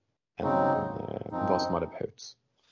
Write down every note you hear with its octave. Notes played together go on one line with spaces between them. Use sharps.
C#3 F#3 C4 D#4
F#2 F3 C4 D#4